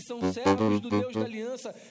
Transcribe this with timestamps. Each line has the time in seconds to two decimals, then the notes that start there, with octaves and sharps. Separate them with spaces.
0.22 F#2
0.45 G2
0.59 A2
0.69 G#2
0.92 G#2
1.15 A2